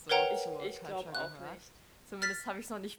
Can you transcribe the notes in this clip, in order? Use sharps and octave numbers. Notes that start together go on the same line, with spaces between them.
A#4 B4 C#5 F#5 G5 A#5
F#6
F6 A6 B6